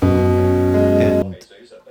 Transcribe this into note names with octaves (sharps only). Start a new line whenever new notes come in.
F#2 B2
C#4
G#3